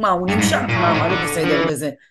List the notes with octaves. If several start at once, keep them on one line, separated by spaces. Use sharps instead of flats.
G2
G#2
A#2
A2
G#2
A2
D3
F3
E3